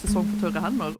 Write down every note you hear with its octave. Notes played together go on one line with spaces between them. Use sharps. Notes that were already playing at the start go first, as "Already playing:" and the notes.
G#3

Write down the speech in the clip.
sesong for tørre hender,